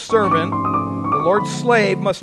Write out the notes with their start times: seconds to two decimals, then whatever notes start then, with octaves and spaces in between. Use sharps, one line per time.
0.10 G#2 F3 A3 C#4 C#6
0.24 C#6
0.31 D6
0.52 C6
0.65 D#6
0.74 D6
1.04 C#6
1.12 D6
1.20 C#6
1.36 D3 F3 G#3 B3 B5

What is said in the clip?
servant, the Lord's slave must